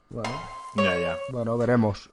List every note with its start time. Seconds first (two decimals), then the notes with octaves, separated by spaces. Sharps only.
0.24 C6
0.78 C#5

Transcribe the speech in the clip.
Bueno. Ya, ya. Bueno, veremos.